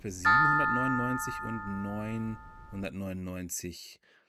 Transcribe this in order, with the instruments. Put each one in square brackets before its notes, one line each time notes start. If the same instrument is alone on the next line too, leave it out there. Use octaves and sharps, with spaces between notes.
[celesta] A5 D#6 F6 A6